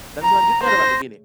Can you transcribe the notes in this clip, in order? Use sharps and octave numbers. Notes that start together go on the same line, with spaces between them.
A#5
C5 A#6